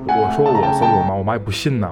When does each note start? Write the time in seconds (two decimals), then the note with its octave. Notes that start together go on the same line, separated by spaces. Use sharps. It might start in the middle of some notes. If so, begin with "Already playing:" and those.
Already playing: C3
0.09 A3 F#5 G#5
0.27 A3
0.45 C#3 A5
0.55 A#5
0.63 C#3 G5 A5
0.82 F#2 G5 A5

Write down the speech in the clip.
我说我送给我妈，我妈也不信呢。